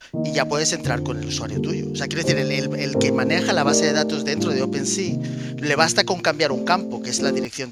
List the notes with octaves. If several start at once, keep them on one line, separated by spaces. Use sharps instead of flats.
D#3 A#3 D#4
F2 D3 F3 C4
D3 G3 A#3 F4 A4
D3 A3 D4 G4 C5
A2 A3 C4 G4 A#4
A3 D#4 G4 A#4 D5
A2 G3 D4 F4
C3 D#3 A#3
A#2 F3 A#3
A3 C4 G4 D5
F3 A3 C4 G4